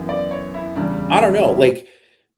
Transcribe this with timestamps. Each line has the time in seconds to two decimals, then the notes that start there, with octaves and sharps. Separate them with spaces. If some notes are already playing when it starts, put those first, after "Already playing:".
Already playing: F#2 E3 B3
0.09 D5
0.31 C#5
0.54 E4
0.76 E2 C#3 G3 D4
1.09 D4
1.42 E4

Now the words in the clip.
I don't know, like